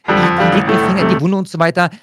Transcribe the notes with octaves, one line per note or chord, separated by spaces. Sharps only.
F2 D3 G3
F2
D3 G3 F4
A1
A2 A3
F1
C3 A3